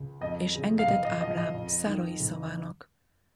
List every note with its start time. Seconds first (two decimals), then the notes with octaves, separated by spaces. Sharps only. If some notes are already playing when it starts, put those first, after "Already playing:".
Already playing: C#2
0.21 F2 D#5
0.55 C#3
0.79 F5
0.88 F#1 D#5
1.05 D#5
1.21 F3 D#5
1.37 D#5
1.54 F2
1.87 D#3
2.20 F#1